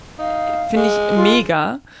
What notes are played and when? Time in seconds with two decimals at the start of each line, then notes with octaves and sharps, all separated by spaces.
0.19 D#4 F5
0.76 G#3
1.15 F4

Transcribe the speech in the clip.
Finde ich mega.